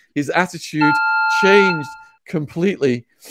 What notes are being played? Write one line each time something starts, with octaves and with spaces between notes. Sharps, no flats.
A5 F6